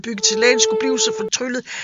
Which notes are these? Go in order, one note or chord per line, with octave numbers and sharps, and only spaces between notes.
A4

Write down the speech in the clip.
bygget til lægen, skulle blive så fortryllet,